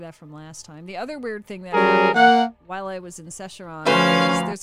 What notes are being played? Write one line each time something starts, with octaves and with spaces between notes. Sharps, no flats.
F#3 G3 C#4 G#4 A#4
A#3 F#5
D2 F3 C#4 B4 C5 F5